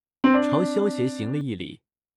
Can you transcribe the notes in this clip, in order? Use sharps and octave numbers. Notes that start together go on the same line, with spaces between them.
C4
D4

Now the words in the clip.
朝萧协行了一礼，